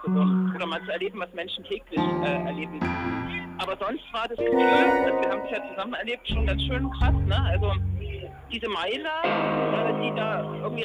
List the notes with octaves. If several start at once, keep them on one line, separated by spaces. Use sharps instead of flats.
F#3
D#2 F3
F2 D7
F4 A#4 D5
C4 B4 F#5 A#5
C#4 D5
C5 D5 D#5
C#2 C#3
C#2 F#2
G#2 D#3 F#4 C5 F5